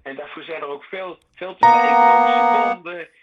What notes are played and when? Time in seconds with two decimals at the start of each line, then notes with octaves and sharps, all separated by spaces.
1.63 A#3 B3 F#5 A#5